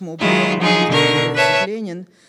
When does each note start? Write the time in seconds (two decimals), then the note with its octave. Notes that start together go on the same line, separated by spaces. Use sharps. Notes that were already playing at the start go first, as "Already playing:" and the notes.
0.19 D#3 F#3 G#3 E4 F4
0.60 F3 F#3 D#4 F4 G#4
0.89 B2 D3 A#4 C#6
1.35 B4 C#5 E5 A5